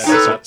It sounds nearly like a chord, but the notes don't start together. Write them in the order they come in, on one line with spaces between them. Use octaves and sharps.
G5 D#4 C#5 B4 A4